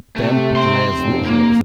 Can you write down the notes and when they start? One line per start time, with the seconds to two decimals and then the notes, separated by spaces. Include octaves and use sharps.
0.16 C3 A3
0.56 C4 C6
0.96 F1
1.26 A#3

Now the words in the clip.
темп починає знижуватися.